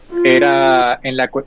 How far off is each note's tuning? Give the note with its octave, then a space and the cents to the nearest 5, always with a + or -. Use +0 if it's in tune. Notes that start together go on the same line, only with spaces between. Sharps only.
F4 -10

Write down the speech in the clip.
era en la